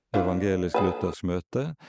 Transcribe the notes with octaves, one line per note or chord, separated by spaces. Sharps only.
E3 D4 F4
G#4 A4 B4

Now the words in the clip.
evangelisk-luthersk møte